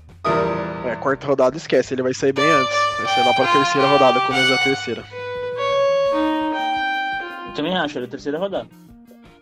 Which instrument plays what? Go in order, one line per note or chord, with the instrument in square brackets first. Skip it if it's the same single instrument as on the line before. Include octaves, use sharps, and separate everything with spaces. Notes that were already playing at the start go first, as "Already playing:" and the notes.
[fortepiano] E2 F3 G3 A#4 E5 D#6
[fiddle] D5
D5
G5
F4
G4
F#5
[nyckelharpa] B4
C#5
D#4
G5
F4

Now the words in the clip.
É, quarta rodada esquece, ele vai sair bem antes. Vai ser lá pra terceira rodada, começo da terceira. Eu também acho, era a terceira rodada.